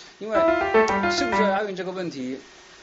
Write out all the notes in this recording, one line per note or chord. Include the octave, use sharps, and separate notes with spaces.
E4
F4
G4
A3 A4
G3 G4
F4
F4
G3 G4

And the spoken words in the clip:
因为是不是要押韵这个问题，